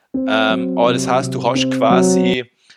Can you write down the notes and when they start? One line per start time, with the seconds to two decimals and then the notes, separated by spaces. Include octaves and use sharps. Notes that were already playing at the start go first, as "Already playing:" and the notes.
0.14 C4
0.50 F#3
0.84 C3
1.20 C3
1.55 C4
1.90 F#3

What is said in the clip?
Ähm, aber das heißt, du hast quasi